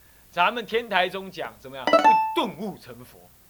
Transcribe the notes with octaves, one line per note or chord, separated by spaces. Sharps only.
B5
E5
F#5
A5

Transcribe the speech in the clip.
咱们天台宗讲怎么样？不顿悟成佛，